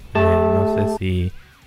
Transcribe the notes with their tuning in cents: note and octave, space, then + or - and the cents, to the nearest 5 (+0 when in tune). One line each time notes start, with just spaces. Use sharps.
A3 -15 G4 +25 A5 +0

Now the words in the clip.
Eh, no sé si.